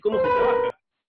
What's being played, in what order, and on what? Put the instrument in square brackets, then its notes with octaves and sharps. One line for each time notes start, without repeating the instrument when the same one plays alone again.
[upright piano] C5
B4
A#4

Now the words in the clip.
cómo se trabaja?